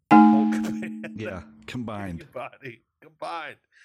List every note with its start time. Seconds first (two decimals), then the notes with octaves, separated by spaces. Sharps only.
0.11 A3 D#4 G#5